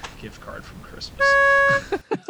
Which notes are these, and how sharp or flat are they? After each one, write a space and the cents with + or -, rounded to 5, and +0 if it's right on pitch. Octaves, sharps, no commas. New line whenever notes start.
C#5 +5